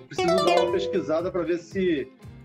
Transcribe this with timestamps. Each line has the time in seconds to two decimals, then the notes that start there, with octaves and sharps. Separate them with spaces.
0.18 F#4
0.28 E5
0.38 D5
0.47 F4
0.57 B4